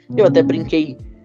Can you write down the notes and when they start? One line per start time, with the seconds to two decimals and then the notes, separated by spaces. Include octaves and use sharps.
0.09 B2 B3
0.17 C#3
0.21 C#4
0.25 B2
0.32 C#4
0.45 G#3